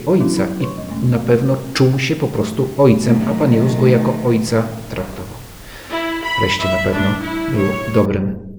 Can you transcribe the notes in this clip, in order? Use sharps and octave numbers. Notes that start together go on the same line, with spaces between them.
F3 F#3 B3 C#4 D4 E4
B5 G6
B4 C#5 C6 C#6
E2 G#3 D#5
B2 G#3 A3 C#4
A3
D3 D#3 F#3 A3
E4
B5
E5
D4
E4
C#5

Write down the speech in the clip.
ojca i na pewno czuł się po prostu ojcem, a Pan Jezus go jako ojca traktował. Wreszcie na pewno był dobrym